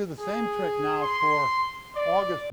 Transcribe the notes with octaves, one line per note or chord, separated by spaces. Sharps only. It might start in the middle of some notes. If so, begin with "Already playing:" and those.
G#4
C6
D5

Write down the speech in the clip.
do the same trick now for August